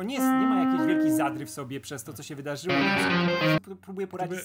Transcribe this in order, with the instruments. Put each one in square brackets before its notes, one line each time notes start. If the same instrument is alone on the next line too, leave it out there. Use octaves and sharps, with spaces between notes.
[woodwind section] C4
D#4
[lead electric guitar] C#3
G3
F#2
F3
C5
D#3